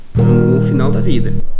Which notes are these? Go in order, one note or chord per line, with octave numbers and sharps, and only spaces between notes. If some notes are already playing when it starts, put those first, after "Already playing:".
A#2 D#3 G3 A#4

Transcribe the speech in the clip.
no final da vida.